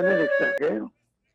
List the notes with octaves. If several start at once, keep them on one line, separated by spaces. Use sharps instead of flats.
C#5
D5
C#5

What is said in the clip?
en el extranjero,